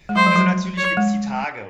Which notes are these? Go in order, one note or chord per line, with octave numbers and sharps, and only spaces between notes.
G#3
F#3 C5
F3
F#3
C#5
G#3